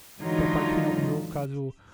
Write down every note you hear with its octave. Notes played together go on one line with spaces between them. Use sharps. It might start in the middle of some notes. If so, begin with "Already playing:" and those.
G#2 D3 E3 F#3 D#4 F4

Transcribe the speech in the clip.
a parte final do jogo, caso